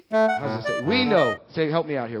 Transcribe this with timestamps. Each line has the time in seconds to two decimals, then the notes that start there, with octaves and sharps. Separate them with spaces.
0.12 A3
0.28 F#5
0.42 A2
0.65 D5
0.84 G2
1.04 D3
1.16 D#5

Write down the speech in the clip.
how does it say? We know, say, help me out here.